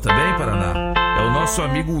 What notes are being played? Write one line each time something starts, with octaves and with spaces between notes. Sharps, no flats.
A3 A4 C5
F3
F3
F3
F3 A4 C5
F3
A3
C4